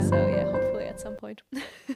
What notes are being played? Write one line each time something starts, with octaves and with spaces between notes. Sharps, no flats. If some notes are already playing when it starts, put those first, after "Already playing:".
Already playing: G1 G2 F3
C5
D5
C5